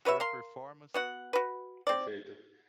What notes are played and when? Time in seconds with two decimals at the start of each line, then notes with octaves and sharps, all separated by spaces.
0.05 F#4 B4 C#5 E5
0.20 A#4 F5 C6
0.94 B3 F#4 F#5
1.33 F#4 B4
1.87 C4 D5